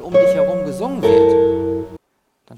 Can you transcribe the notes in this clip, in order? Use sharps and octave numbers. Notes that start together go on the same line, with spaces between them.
F#3 C#5
F#2 E4 F#4 A4 A#4